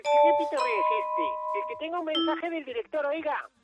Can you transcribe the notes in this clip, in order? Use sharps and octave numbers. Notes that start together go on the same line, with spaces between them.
D5 A5
D#5 B5 C6
E4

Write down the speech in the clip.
¿Qué, qué pitorre es este? El que tenga un mensaje del director, oiga.